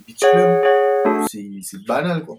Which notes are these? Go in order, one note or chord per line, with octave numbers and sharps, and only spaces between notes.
G#4 C#5 F#5
G#4 C#5 F#5
A3 D4 F#4 A4